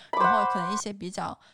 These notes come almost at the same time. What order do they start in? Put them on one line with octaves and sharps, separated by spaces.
B5 D6 C5 F#5